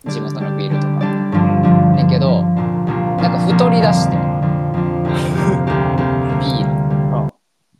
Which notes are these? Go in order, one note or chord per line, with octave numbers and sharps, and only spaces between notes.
D3 G3 D4 G4 D5
D3 G3 D4 G4 D5
D3 G3 D4 G4 D5
D3 G3 D4 G4 D5
G2 D3 F3 D4
G2 D3 F3 D4
G2 D3 F3 D4
G2 D3 F3 D4
C2 A#2 F3 A#3 D4
C2 A#2 F3 A#3 D4
C2 A#2 F3 A#3 D4
C2 A#2 F3 A#3 D4
F2 D3 F3 D4
F2 D3 F3 D4
F2 D3 F3 D4
F2 D3 F3 D4
D2 C3 A#3 G4
D2 C3 A#3 G4
D2 C3 A#3 G4
D2 C3 A#3 G4
D3 G3 A#3
D3 G3 A#3
D3 G3 A#3